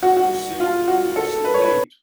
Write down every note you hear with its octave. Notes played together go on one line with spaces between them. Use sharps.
F#4
F#4
F4
F#4
A4
B4
C#5
B4